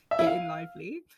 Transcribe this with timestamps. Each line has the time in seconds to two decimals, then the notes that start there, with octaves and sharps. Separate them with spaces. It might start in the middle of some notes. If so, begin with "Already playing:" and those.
0.11 E5
0.19 E4
0.27 F5